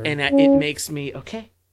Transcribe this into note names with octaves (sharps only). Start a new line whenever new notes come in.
C#4